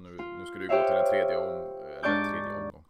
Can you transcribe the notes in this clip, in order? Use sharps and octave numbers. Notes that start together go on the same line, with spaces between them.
F4
G4 C5 C#5 E5 F5
G#2 D4 D5 C#6 D6 G6